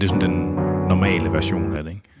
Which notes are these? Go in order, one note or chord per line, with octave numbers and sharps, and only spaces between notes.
F#2 D3 F#3 B3 D4
F#2 D3 F#3 B3 D4
F#2 E3 G3
E3 G3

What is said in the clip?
Det er sådan den normale version af det, ikke?